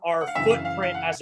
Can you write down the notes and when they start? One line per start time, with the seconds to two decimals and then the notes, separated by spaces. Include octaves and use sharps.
0.21 F#5
0.27 F5
0.35 F#2 C#3 E3 E5
0.51 F5
0.65 F5
0.83 F5
0.94 F#5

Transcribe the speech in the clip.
our footprint as